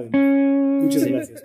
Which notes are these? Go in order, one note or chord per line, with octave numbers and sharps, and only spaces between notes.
C#4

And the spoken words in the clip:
de Majo. Muchas gracias,